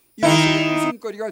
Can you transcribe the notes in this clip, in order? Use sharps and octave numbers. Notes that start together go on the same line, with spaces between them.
D#3 D#4 E4